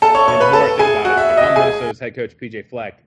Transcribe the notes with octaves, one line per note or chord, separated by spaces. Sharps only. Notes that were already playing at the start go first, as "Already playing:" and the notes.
A4 A5
C#5 C#6
C#5 C#6
B4 B5
A4 A5
G#4 G#5
F#4 F#5
E5
E5
D#5
E5
G#4 G#5